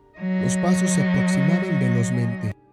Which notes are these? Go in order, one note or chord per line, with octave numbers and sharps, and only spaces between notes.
F#3 D#5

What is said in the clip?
Los pasos se aproximaban velozmente